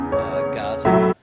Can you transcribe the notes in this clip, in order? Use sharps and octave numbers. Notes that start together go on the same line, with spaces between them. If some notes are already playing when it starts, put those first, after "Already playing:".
Already playing: E2 C#3
C#5
A2 F#3 E5